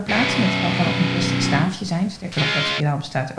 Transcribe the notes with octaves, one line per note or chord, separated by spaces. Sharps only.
F#2 B2
G#3 F4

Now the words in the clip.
plaatsen, en het kan gewoon ook een plastic staafje zijn, sterker op dat spiraal bestaat